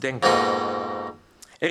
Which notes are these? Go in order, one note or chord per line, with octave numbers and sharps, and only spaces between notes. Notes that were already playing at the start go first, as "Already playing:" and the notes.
F2 G#2 B2 A#3 D#4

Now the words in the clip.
denken. Er